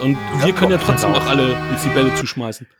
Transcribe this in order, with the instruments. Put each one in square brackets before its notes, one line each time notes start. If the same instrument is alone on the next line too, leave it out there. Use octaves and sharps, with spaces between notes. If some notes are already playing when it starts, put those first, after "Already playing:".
Already playing: [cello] G4
[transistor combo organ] G#2 G#3
F#2 F#3
F#2 F#3
E2 E3
[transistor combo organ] D#2 D#3 [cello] F#4
[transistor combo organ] D#2 D#3 [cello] G4